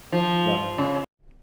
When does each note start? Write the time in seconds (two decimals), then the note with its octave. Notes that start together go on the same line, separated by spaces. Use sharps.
0.12 F3
0.78 C#3